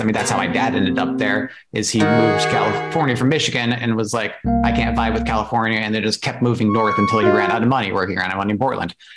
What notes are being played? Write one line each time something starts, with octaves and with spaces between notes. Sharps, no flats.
C3 A#3 B3
D#3 F#4 G#4
C2 A#3 F5
C#6
F4 F#4 D#5